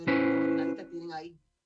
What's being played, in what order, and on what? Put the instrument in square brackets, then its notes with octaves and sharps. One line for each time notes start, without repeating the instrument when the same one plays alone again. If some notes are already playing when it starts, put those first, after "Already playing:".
[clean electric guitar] C#4 E4 B4 C5